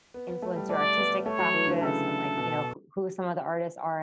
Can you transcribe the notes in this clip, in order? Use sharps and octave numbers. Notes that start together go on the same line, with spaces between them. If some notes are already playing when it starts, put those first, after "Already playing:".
B3
B3
A3
G3
A3 D5
B3
A3 C#5
F#3
E3
D3
C#3 A4
B2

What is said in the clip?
influenced your artistic practice and like, you know, who, who some of the artists are